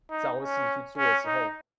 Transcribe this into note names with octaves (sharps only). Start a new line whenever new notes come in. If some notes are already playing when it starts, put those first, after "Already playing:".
D#4
C#4
C#4
D#4